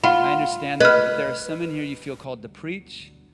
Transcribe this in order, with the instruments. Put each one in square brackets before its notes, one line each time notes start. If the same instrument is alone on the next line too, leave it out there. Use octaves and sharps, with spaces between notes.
[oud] F4 [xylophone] F#5 B5
[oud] B4 [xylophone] D#5 F6